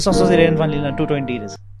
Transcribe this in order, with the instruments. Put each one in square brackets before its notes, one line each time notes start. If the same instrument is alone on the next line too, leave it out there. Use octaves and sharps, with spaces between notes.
[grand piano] G2 D#3 A#3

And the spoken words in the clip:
सस्तो चाहिँ रेन्ट लिन टू ट्वेन्टी रहेछ।